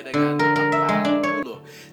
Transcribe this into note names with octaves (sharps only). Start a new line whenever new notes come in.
D3
A#4
A#4
E5
G#3
D4
C#5